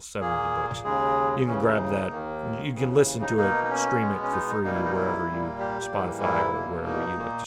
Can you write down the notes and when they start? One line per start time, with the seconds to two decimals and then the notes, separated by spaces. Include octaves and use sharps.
0.21 A#2 A#3 G#4
0.84 D#2 C#3 G#3 G#4
1.47 D#2 C#3 E3 C#4
1.63 D#4
2.11 D#2 D#3 A#3
2.74 D#2 C#3 E3
3.22 D#4
3.37 B2 A#3 D#4
3.64 D#4
3.69 C#4
4.01 B2 G#3 B3
4.23 C#4
4.32 D#4
4.48 D#4
4.64 B2 G3 A#3 D#4
4.74 E4
4.85 D#4
4.96 E4
5.27 A#2 G3 A#3
5.59 G4
5.90 G#2 E3 G3 A#3
6.22 E4
6.54 E2 B2 A#3
6.86 D#4
7.17 A#2 A#3